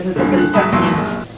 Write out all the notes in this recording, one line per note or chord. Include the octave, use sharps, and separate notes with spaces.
D#1 C2 D3
F#6
G#2 F#3 E5 A5 B5 D#6
G#1 D#2 F#3 C6 E6
A#1